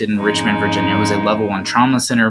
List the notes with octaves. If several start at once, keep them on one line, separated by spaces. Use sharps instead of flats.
F2 G#2 C#3 G#3 D#4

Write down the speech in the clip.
in Richmond, Virginia. It was a level one trauma center.